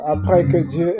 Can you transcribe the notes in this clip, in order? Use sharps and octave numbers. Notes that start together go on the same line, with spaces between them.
F#2
G2
C#3
C3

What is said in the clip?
après que Dieu